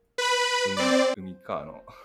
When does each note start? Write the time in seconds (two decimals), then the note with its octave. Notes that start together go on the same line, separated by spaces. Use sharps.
0.18 B4 B5
0.77 C4 D5